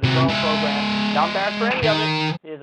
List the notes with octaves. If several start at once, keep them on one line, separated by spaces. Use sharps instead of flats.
C3 F#4
G#3 E5
D#3